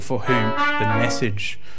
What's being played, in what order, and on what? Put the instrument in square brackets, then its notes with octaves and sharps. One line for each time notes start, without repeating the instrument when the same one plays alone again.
[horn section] C#3 F#3 B3 D4 E4
D4
E3 A#3 C#4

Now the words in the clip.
for whom the message